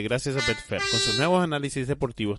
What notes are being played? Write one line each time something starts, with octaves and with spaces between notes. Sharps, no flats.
D4
G4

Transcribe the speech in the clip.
gracias a Betfair. Con sus nuevos análisis deportivos